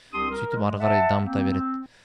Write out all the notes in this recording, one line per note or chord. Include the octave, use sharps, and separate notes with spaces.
C2 C4 D4 G4 C6 D#6
A#4
G#3
E5 F#5 A5
A#3 C4
C4